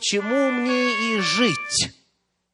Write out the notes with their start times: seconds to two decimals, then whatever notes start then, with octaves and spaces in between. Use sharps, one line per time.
0.19 D4
0.68 C#5
1.18 D5